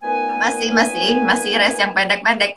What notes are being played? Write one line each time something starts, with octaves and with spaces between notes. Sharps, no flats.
A#2 D#3 A3 B3 B4 G#5